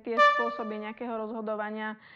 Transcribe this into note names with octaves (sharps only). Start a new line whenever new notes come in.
D5